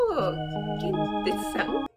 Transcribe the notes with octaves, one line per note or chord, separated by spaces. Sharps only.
D#3 F#5
G#3
D#4 G#5
D#4
C#4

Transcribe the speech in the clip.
う、ケンテツさんが